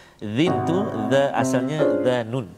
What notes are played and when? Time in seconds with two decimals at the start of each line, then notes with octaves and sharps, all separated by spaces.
0.47 G#1 C3 F#4
1.37 C3 C4
1.78 C#4 D4 F4 G#4 C5 C#5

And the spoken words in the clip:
Zin tu the asalnya the nun.